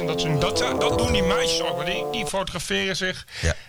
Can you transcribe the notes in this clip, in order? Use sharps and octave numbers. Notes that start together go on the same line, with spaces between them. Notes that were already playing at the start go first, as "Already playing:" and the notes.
Already playing: F2
E3
B2
C3
D3
E3
F3
D3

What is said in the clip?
En dat, ze, oh, dat, dat, dat, doen die meisjes ook. Want die, die fotograferen zich ja.